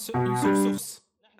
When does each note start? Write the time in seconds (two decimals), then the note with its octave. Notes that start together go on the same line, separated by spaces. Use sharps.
0.14 B2
0.42 G3 D4